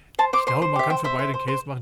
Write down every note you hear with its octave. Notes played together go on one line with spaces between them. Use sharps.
C5 A5
C5 D6
C5 C6
C5
G4 E5
C5 G5
C5 E5
C5
C5
C5